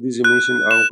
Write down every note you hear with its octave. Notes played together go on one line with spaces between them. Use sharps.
F#6
E7